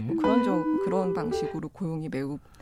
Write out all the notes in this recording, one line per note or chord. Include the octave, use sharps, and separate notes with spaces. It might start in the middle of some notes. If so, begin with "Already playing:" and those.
E4
D#4
C4 B4
B3
D#4
D#4
G4
A4
G4
A4
G4 A4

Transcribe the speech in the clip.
뭐 그런 저 그런 방식으로 고용이 매우